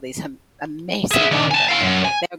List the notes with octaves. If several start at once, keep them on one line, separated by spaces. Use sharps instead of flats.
G#4 E5
D#3 D4
G#5 A5
E4 F5
F#2
G#5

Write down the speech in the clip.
these am- amazing authors. They're